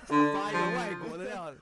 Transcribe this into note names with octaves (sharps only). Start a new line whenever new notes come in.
D3
F3